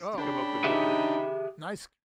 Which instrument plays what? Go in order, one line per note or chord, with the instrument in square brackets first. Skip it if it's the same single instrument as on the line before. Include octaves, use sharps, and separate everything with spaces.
[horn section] C#3 G5 B5 [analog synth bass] D4
[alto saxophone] D#4 [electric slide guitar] G4 G#4 E5